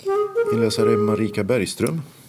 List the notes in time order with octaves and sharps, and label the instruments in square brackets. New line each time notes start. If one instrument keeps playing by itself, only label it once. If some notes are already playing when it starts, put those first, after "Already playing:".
[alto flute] G4
G#4
A#4
G#4
A#4
G#4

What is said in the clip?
Inläsare är Marika Bergström.